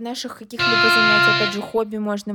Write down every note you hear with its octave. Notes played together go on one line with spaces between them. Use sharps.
F4 C5 E5